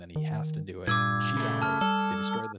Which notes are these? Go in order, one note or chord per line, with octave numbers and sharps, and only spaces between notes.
D#3
G2 A#2 D6 E6 G#6
C#3 A3
A5 F6
G3 A4